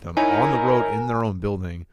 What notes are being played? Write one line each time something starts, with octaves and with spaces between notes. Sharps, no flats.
D#4 E4 A#4 C#5 G#5